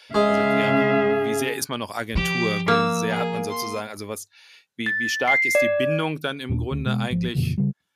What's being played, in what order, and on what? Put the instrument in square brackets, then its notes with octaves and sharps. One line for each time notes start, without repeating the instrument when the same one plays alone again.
[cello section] C#3 [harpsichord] G#3 [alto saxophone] G#4 [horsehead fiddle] E5 F5
[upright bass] F3 [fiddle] G4
[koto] A#3 [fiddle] E6
[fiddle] G#4
C6
[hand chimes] A6
C7
D5
[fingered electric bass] D#2 A#2 G3 D4
D2
B2 G#3
G#1 F3
F2 A#2 C#3 E3
C#3 G3